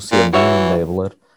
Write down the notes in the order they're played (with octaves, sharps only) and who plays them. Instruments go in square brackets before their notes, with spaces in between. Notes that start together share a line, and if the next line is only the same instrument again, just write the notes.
[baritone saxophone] A#2
[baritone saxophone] E3 [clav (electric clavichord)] F#4 C#5 E5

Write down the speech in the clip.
sendo um enabler